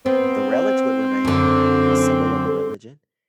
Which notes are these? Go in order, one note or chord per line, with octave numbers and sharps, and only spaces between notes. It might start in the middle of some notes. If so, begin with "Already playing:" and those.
B3 C4
F#2 D3